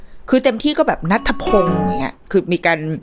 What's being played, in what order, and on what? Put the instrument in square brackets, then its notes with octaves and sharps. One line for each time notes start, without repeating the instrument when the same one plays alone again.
[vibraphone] C#4
[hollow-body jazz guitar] F#4 [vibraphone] D5 C#6 D#6
[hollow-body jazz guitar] F#2 [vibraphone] A4 D#5 G#5